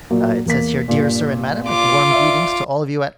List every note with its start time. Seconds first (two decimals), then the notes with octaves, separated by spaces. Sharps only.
0.10 A#2 F#3 A#3
0.46 E2 A#3 B6
0.88 G2 A#2
1.69 F4 D6
2.11 D5 E5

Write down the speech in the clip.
Uh, it says here, Dear Sir and Madam, warm greetings to all of you at